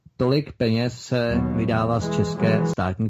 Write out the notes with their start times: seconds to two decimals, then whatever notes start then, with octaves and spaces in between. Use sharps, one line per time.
1.29 D#2 B2 F#3
1.68 E2
1.97 E3 G#3
2.34 D#3 E3 F#3 G#3